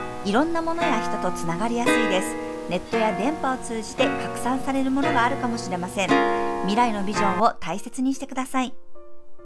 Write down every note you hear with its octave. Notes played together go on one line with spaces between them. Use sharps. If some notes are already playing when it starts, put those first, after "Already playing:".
Already playing: B2 G#3 D#4 F#4 B4
F3 B3 F4
A#3 D#4 G#4 B4
F#3 A#3 F4
B2 F#3 A#3 C#4 F#4
B2 F#3 A#3 F4 B4
G#3 C#4 F4 A#4
A#2 F3 G#3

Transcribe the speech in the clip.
いろんなものや人とつながりやすいです。ネットや電波を通じて拡散されるものがあるかもしれません。未来のビジョンを大切にしてください。